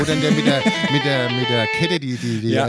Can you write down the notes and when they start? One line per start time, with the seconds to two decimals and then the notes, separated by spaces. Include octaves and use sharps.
0.11 C4
0.29 A3
0.47 C4
0.61 A4
0.74 E4
0.88 A4
1.01 G4
1.15 E4
1.29 G4
1.42 A4